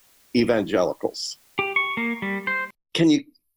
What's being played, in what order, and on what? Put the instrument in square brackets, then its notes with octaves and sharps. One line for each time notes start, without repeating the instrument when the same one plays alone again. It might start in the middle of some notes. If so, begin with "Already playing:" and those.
[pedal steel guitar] G4
C#6
A#3
G3
C5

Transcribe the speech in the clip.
Evangelicals. Can you